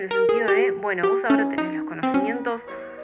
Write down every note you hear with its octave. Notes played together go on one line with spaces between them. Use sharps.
A#4
G#4
G4
G4
C#4
D#4
C4
C#4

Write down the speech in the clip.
el sentido de, bueno, vos ahora tenés los conocimientos